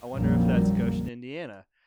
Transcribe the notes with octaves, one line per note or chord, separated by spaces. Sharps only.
A#1 F2 C#3 F#3 G3 A#3